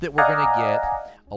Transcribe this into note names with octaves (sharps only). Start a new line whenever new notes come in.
D5 D#5 F5 F#5 G#5 A#5